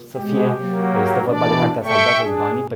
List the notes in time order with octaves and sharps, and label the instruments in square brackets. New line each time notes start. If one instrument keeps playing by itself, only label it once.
[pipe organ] B2 G#3 [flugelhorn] G4
[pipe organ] F#3 A#3
[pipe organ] B2 E3 D5 [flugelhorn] D4
[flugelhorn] A3 [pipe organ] E5 G5 C#6
[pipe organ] D4 [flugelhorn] G#4